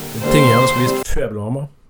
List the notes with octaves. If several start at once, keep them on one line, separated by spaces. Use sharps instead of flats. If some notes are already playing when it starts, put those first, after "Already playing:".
Already playing: D3 G3 A#3
D3 G3 A#3 C5
G3 C4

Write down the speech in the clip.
Ting jeg gjerne skulle vist før jeg ble mamma.